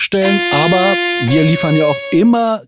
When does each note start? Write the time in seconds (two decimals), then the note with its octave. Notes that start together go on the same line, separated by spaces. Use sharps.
0.23 F4
1.30 C#5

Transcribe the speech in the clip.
stellen, aber wir liefern ja auch immer